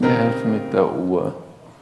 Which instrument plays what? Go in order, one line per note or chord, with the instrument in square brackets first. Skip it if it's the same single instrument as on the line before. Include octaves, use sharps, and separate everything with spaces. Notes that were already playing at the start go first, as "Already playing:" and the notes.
[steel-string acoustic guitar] C#3 G3 C4 D#4 [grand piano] A#4